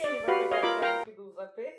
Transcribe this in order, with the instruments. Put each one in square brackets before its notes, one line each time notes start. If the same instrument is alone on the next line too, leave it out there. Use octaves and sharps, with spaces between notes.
[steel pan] D5
F#4 G4 B4 F5
C#5 D#5 F5
F4 A#4 B5 D6
A#4 F5 G5 A#5